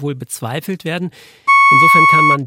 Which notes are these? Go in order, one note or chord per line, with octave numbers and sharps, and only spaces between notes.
C#6